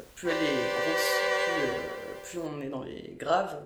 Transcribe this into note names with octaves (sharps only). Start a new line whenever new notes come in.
G4 B4 C5 D5